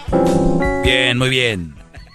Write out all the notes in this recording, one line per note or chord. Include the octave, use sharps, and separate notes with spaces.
E3 F3 G3 C4 C#4 F4
C#4 F#4 B6